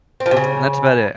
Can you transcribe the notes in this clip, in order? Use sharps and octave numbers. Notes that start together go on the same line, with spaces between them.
C4
F3
C3
C#3